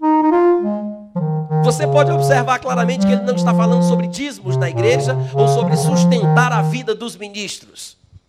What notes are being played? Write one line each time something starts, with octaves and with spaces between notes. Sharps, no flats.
D#4
D#4
F4
G#3
F3
D#3
D#3
C#3
F3
G3
F3
C3
A#2
C#3
C3
C#3
F3
D#3
C#3
D#3
F3
D#3
D#3